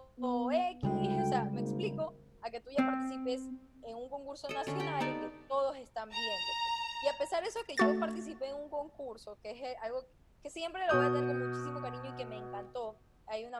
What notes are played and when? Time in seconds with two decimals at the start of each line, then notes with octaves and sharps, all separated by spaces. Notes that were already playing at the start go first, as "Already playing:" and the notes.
0.18 B3
0.83 D2 C#3 G3 G#3 G5
1.52 G#1 A#3
2.78 C4
4.49 A4 D#5
4.67 D3 C#4
4.80 G4 D5 G5
5.00 B3 D#4 A4 D5
6.13 A#5
7.78 A3 F#4 A6
10.89 B2 F#4 D#6 G6